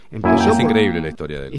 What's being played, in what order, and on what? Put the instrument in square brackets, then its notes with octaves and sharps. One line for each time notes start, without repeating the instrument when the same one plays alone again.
[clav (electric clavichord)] F#2 E4 G#5 [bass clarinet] A#3
[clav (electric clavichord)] G5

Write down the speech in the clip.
Empezó es por- increíble la historia de él.